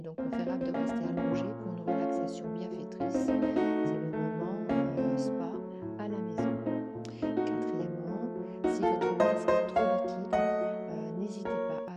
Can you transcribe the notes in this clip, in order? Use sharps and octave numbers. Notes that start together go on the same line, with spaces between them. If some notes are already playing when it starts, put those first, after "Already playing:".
A#3 C4
A#3
F#3 C4
C4
A#3 C#4
A#3
F3 C4
A#3 C#4
A#2
A3
A3 C#4 F4
F3
A3
F#3
A2 C#4 F4
C4 D#4
A3 C4 D#4
C4 D#4
A3 D#4 F#4
D#3
A3
F3
C#3 A#3 C#4
A3 C4
A3
F#3
A2
A3
A#2 A#3 C#4
A3 C4 D#4
A#2
A3 C4 D#4
D#4 F#4
A#3
F3
A3
F#3
A#3 D#4 F#4
F4 A4
F3
F#4 A#4
A3 C5 D#5
F#3 C5 D#5
A#3 C#5 F5
F#3
A3 D#5 F#5
F#3
A3
F#3
A#3 A#4 C#5